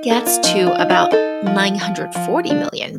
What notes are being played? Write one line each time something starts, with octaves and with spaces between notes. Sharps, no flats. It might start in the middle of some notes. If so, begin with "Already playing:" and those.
Already playing: D#4
A#3 A4
F4
F3 D#4
F4
D#4
F4
D#4 A4
F3
F3
F3
D4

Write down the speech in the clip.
gets to about 940 million